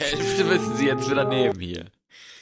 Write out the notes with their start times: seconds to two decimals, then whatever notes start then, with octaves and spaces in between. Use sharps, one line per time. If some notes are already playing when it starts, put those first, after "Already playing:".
0.13 A#2 G4
0.38 A3
0.52 G#4
0.65 A#2
0.91 C3 G#4
1.17 G#3
1.29 G4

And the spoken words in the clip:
Die Hälfte müssen sie jetzt wieder nehmen hier.